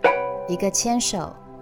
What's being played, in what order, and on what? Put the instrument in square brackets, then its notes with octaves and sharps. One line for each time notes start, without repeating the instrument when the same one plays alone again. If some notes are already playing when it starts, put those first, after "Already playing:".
[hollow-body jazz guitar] B4 C#5 F#5 G5 A5 B5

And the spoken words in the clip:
一个牵手，